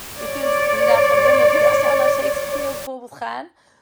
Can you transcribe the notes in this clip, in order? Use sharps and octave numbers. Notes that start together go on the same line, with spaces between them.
C#5 D5